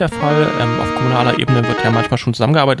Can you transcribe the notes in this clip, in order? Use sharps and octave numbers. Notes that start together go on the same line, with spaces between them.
A#3
C#4
A#3 D#4
D#4 G#4
D#4 G#4
F#4 A#4
D#4 G#4